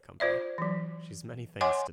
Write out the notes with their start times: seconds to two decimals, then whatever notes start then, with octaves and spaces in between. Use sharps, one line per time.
0.20 F4 C5 D5 E5
0.58 E3 F#3
1.61 C#5 D#5 F#5 G#5 C6 D6